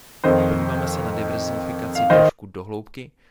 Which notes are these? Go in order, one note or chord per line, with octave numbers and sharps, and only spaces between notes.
F2 D#3 C5 D#5
F5
D#3 C5 D#5